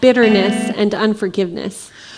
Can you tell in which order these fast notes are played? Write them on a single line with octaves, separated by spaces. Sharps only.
B3 A3 G3